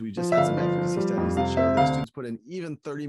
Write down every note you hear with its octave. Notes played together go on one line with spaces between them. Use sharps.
F3
E5
G1 F5
F3
F3
G3
F2
C3 F5
C4 E5
D2 F5